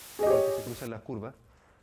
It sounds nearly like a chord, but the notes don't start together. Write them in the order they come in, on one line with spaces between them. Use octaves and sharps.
G#4 D#5 G4 C#5